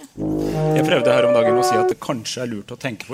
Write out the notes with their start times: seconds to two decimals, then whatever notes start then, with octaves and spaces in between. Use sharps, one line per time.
0.17 G#1
0.52 D#3
1.00 D5
1.44 F#4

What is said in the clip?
Jeg prøvde her om dagen å si at det kanskje er lurt å tenke på